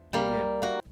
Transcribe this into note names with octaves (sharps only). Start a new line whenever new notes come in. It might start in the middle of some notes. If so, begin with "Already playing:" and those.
G3 A#3
A#3 F#4